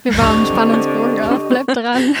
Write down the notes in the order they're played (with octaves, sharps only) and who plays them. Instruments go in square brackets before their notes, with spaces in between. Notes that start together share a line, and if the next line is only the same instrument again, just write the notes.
[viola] D3 [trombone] C4 [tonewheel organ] D4 G4 D#5 [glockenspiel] C#6 F7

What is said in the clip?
Wir bauen einen Spannungsbogen auf. Bleibt dran.